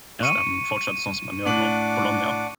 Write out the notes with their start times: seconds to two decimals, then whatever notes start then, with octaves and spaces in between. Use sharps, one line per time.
0.22 C#6 C#7 D#7
1.46 A2 D4 F#5 D6 F#7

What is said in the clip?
hvis Ja. de fortsetter sånn som de gjør nå, Bologna.